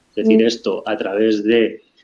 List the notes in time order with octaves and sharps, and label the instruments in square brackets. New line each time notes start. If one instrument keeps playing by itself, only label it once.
[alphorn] A3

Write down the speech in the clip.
Decir, esto a través de